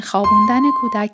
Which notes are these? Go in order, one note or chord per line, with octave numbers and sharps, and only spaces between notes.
C6